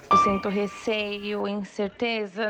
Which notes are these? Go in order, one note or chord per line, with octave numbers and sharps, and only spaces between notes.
D6